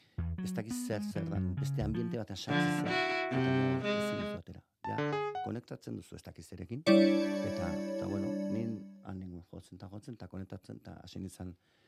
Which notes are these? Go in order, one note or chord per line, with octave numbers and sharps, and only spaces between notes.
E2
F#3
B3
G#3
E3
F#2
C#3
C#2
F3
D3 F3
E4 F#4
C3
G#3
A5
D3
G#4
F#5
G3 D4 E4 C#5 D5 C#7